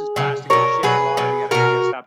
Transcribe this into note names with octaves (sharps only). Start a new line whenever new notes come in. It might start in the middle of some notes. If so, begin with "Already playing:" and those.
Already playing: G#4
C#3 F#3
B2 F#3 A#4 C#5
B2 F#3 G#4 B4
B2 F#3
B2 F#3 F#4 A#4